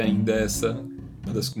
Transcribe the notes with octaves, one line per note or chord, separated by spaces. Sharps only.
G#2 G3
A1
C#4 F4
B1
C3 D#3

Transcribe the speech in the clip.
ainda essa uma das essa